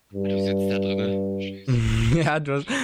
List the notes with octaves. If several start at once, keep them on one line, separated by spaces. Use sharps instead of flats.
G2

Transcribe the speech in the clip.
ah, du sitzt da drinne, scheiße, ja, du hast,